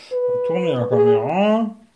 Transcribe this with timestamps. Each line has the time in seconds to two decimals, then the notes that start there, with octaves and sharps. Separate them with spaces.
0.13 B4
0.92 G#4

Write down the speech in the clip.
Tourner la caméra.